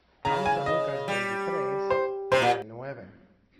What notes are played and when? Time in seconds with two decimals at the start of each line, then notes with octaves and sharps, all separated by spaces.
0.25 C#3 A#5
0.46 G#5
0.66 D#5
1.08 G3
1.90 C5
2.32 C3 C5
2.42 A#2